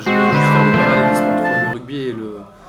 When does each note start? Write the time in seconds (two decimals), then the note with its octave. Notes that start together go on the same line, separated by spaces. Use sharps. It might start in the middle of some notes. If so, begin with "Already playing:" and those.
0.06 G#3 C4 F#4 C5
0.33 D3 G#3 B4
0.74 C3 F3 A3 D4
1.44 A5